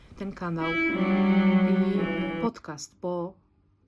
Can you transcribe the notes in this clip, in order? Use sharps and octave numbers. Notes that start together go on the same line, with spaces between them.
E4
F#3 G3
E3